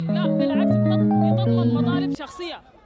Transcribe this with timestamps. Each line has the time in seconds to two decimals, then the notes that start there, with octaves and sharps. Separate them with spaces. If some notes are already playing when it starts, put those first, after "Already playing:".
Already playing: E3
0.09 G#3 D#5
0.24 D#4 C#5
0.39 C#4 C#5
0.50 D#5
0.55 G#3
0.60 E5
0.70 A#2 D#5
0.86 D#4 D#5
1.01 G#3
1.11 G5
1.16 A#2
1.21 E5
1.31 A#2 C#5
1.46 A#3 A#4
1.62 B3
1.77 E3
1.92 C#4